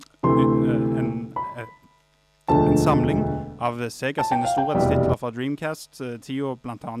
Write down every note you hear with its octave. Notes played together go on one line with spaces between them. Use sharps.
D2 C3 E3 A3 C6
B5
E1 D2 D3 F3 A3 A5
A5
G5
F5
G5
F1 E2 B2 G3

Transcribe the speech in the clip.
uh, en, en samling av Sega sine storhetstitler fra Dreamcast-tida, bl.a.